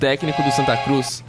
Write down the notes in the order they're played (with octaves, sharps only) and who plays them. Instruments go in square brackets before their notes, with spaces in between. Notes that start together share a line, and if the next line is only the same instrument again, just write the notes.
[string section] G#4 C#5 E5 F5 G5 G#5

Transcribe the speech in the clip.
técnico do Santa Cruz.